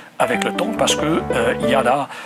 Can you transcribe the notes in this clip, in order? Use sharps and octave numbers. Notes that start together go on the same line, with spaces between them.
E5
G3 G5
D4
E5
D2
B4
D2 D5
D2
B4
D2
A3 D5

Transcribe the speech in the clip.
avec le temps parce qu'il euh, y a là